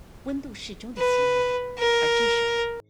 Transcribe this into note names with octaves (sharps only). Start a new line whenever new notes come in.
B4
A#4